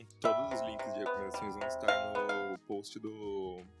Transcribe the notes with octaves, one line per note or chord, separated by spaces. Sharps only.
G3 E5
C3
C3
B3
G3
C3
C3 F5
B3
F5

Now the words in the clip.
todos os links de recomendações vão estar no post do